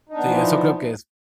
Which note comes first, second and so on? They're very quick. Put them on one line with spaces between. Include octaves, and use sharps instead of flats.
D#4 D4 B3 E3 F3